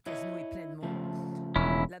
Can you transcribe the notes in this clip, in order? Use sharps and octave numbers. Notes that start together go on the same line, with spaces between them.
E4 C#5 D#5
C#3 F3 A3
E1 C#4 E4